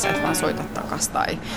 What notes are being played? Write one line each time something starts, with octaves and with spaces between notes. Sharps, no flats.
G3
D4
F#3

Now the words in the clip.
sä et vaan soita takaisin tai